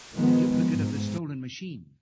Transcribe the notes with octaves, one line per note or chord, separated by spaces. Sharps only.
D#3 F3 G#3 B3
G#2